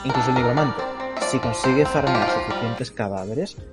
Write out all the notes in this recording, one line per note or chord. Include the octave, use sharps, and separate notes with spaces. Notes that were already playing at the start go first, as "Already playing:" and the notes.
Already playing: G3
A#4
D4 A4
D4 A#4
G3 D5
C4 D5
C4
E5
F3 D5
F3
C4 C5
C4
F3 F4
G4
F4
F3
G3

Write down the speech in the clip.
Incluso el nigromante, si consigue farmear suficientes cadáveres,